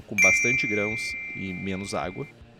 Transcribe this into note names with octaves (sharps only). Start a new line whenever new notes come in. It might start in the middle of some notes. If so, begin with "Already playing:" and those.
C7 D7